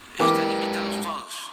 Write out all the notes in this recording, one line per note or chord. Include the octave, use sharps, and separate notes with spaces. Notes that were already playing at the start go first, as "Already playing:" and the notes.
G#2 E3 A#3 G4 D6